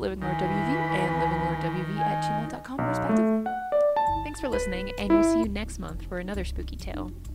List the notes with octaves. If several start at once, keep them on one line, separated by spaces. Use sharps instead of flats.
D#3 E3 B4 G#5
D#5 G#5
B1
A3
F#5
D5
A5
B4
E4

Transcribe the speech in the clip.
LivingLoreWV and LivingLoreWV at gmail.com, respectively. Thanks for listening, and we'll see you next month for another spooky tale.